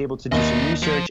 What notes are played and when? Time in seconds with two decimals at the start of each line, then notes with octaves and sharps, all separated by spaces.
0.32 D#2 D4 D#5
0.83 F3